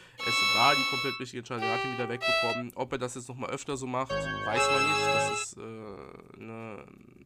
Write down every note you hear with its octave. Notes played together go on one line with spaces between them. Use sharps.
C#6 E6
G4
E5
G#1 C#5 G6
G#4 E6